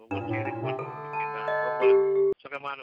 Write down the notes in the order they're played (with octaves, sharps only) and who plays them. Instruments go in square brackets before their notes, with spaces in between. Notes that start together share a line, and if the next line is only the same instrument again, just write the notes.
[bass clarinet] G2 [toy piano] D4
[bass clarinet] A#2
A2
[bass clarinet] A#2 [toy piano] D4
[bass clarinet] C3
[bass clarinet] D3 [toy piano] A4
[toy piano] A5
D#5
G4
G4